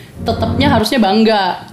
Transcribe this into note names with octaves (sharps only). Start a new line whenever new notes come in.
G1 F2 C#3 F3 A#3